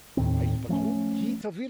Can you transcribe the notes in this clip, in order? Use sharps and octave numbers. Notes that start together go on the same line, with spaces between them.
D#2 A2 D#3 C4
F3 A3 A#3 C#4